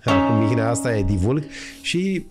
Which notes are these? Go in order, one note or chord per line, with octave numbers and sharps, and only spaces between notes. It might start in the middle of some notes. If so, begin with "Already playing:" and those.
C#4 D#4 E5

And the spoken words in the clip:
acum Mihnea asta e divulg, și